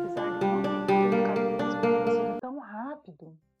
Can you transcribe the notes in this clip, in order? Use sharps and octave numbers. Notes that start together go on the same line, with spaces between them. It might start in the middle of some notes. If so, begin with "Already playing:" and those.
Already playing: F4
D4
G3
D4
G3
A#3
A#3
D4
A#3
A#3